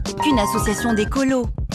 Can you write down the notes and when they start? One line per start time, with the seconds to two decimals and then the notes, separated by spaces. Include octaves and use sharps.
0.08 G3
0.20 A#5
0.31 C3 C6
0.43 C6
0.55 D#3 D#6
0.66 A#6
0.78 D#2 G#6
0.89 G6